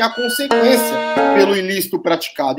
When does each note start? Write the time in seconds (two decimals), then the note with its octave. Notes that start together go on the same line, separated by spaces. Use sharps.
0.13 F#6
0.51 A#3 D#4
1.16 C#4 A4 F5 G#5